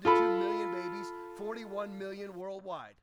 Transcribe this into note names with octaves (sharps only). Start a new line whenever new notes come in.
F4 A4 B5